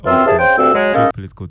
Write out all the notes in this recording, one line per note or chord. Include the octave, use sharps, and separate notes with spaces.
F#2 E3 C4 F4 E6
D#2 E3 G#4 A5
C#3 C5 G5
D2 G2 C4 E6
F#3 G#3
G#3 A#3 C#4 D#4 A4